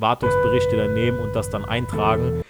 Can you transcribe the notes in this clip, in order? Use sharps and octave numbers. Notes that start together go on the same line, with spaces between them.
G#1 F#2 C#3 B4
E1 E2 D3 A3 A4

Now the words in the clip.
Wartungsberichte dann nehmen und das dann eintragen.